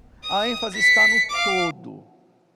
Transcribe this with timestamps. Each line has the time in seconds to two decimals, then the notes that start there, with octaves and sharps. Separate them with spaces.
0.24 D#6
0.74 B6 C#7
1.30 F5 D6